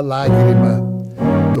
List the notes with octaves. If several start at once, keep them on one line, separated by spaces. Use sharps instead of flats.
A#2 F#3 B3
G2 D#3 G3 A#3 C#4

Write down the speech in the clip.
lágrima do